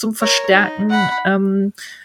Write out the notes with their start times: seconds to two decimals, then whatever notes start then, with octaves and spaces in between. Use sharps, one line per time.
0.20 A#4 C#5
0.52 D#4
0.90 F#5 B5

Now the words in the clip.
zum Verstärken, ähm,